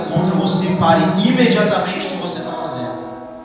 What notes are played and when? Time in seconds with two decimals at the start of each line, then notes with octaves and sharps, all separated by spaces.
0.16 E3 F#3 G3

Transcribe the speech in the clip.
contra você, pare imediatamente o que você está fazendo.